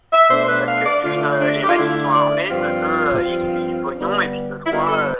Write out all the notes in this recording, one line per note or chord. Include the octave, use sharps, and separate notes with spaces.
E5
B2 A3 D4 C5
C5
B4
F5
D5
D3 A3 D4 F4
D4
G4
F4
D3 A3 D4 E4
D5
G2 F3 C4 F4
G2 F3 C4
D3 G3 B3
E4
D3 G3 B3 F4
A4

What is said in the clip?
Parce que d'une, euh, les mecs, ils sont armés. De deux, euh, Oh, ils putain. filent du pognon. Et puis de trois,